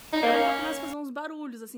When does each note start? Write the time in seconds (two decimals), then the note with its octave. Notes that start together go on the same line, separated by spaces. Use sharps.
0.13 D#4
0.23 A#3
0.33 C#4